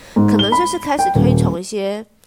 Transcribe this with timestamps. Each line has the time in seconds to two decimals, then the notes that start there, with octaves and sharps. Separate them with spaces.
0.16 G#2
0.39 G7
0.52 B5
0.99 G5
1.15 D#1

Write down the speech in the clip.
可能就是开始推崇一些。